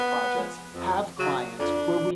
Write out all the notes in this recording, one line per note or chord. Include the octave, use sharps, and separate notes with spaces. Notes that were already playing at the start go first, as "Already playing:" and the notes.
Already playing: B3
F3 G#3
F2
C#3 F#3
F2 D4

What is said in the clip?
projects, have clients where we